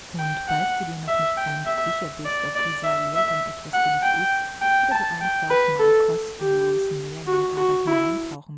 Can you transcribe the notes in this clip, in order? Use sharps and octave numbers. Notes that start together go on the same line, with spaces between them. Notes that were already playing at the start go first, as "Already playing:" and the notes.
G5
F#5
E5
G5
E5
D5
D5
E5
E5
F#5
G5
G5
A5
G5
B4
A4
G4
F#4
F#4
E4